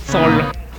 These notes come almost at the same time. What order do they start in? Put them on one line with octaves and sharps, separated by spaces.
C#3 B3 D#4 A#3 A#2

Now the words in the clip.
solo,